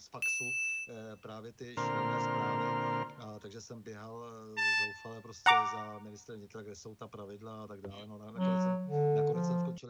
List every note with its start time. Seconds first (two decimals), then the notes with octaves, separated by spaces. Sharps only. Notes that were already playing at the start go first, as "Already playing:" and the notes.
0.22 E7
1.77 A#2 D3 C4 A#4 C6 F6
4.57 A5
5.46 F#5 A#5 D6
8.37 F#3
8.86 D3
9.34 F3